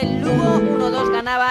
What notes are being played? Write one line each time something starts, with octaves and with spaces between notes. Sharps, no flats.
G#1
D#2 D3 E3 B3
G#3 A3 A4
E6
G3 G4 C6